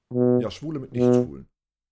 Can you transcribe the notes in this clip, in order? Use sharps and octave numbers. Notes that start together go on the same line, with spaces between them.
B2
B2